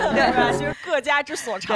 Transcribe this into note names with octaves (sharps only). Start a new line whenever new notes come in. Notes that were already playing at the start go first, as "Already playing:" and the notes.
Already playing: F#3
D#2 A3
B3
C#3 B3
F#3